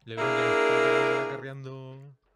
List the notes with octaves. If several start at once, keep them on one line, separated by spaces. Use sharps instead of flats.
A#3 D4 E4 G#4 A#4